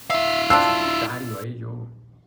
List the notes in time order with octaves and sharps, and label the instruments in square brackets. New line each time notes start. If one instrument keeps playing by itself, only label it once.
[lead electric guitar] E4 F5 [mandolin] E5
[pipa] F3 C4 D4 [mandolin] F4 [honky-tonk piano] E6